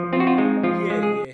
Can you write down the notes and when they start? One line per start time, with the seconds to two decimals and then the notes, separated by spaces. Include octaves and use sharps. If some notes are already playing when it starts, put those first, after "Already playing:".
Already playing: F3
0.13 C4 F4
0.20 F#4
0.27 F4
0.38 G#3 D#4
0.63 F3 F4
0.90 G#3
1.03 G#4